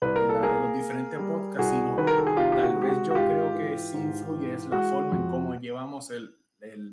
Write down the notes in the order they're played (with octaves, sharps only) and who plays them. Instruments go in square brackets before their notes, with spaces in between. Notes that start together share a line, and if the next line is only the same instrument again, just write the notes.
[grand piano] C2 B4
A#4
A4
A#3 G#4 A#4
A#3
G3
C2 F#4 G#4
D#3 B4
A#4
A4
G#4
C3 F4 G4
G4
F#4
G#3
G4
F#4
F#4
G#2 F4 G4
E3
G#2
E3
G#3 F#4
F2